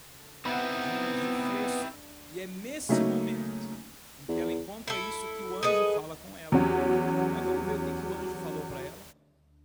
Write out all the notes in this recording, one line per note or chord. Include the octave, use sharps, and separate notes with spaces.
B3 C4 D#4 E4
C#3 F#3 A3 A#3 C#4 D#4
E2
E4 A4
G#4 A4 B4 D#5
E2 F#3 C#4 F#4 G4